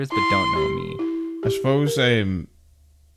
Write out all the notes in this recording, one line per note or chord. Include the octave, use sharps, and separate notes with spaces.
E4 C6
G4
E4
G4
A#4